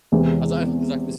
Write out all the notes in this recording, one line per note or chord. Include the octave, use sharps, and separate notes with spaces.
E2 C3 E3 G#3 C4